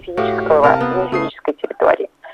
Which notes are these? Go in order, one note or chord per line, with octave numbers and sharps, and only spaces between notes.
A2 F#4 G4 F5
C3 A#4 F5 A5
B3
C#3 A3 D#6 C7